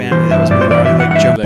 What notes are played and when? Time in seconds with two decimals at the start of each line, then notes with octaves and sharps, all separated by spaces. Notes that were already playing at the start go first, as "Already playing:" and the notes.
0.11 E3 C5
0.31 G2 E5
0.51 G2 D5
0.61 C5
0.70 E3 D5
0.86 E3 E5
1.00 F#5
1.10 G2 F#5
1.15 E5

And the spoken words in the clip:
where family that were. was really gnarly, like jump